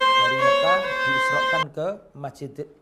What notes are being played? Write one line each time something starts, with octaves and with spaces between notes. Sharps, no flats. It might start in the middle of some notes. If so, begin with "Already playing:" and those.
Already playing: C5
C#5
C5